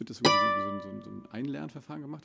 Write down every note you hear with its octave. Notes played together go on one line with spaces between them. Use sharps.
D5 B5